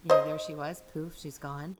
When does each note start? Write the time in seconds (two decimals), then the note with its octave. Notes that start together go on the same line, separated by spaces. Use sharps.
0.10 C5 D#5